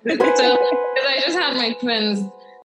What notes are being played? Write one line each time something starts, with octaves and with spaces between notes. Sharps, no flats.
B4 C5 F#5 G#5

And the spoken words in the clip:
because I just had my twins